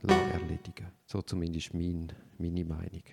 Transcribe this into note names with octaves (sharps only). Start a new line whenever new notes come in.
G3 F#4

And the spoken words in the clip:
erledigen. So zumindest mein, meine Meinung.